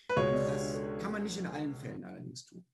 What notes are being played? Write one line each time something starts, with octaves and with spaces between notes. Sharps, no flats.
B4
C#2 B2 G#3 C#5